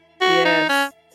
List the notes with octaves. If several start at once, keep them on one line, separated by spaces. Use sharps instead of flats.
F#4
D#4
C#4